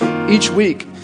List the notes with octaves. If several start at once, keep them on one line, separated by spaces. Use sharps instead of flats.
D#3 A#3 F4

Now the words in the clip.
each week